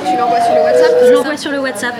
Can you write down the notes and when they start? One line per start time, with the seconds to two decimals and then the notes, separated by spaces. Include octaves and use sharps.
0.05 F#5
0.27 F5
0.50 D#5
0.71 B4
0.85 A#4
0.94 B4